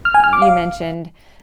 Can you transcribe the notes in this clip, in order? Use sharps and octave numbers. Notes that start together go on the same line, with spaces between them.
F6
G#5
F6
D6
F5